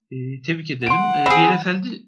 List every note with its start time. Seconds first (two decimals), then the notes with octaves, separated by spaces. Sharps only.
0.87 F#5 C6 D7
1.26 C4 G#4 B5